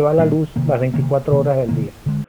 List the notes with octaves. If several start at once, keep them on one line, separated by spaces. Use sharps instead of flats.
A#2 G3 A#3 D4
C3 D#3 A#3
C3 D#3 A#3
C3 D#3 A#3
C3 D#3 A#3
D3 G#3